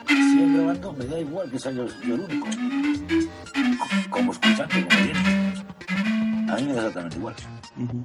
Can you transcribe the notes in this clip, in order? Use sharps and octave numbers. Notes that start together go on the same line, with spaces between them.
D4
C#4
B3
D4
A3
B3
C#4
D4
E4
C#4
B3
G3
B3
A3
F#3
A3
G3
F#3
G3
F#3
G3
A3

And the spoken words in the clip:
siguen grabando, me da igual que sea yo el único. Como escuchante, como oyente. A mí me da exactamente igual.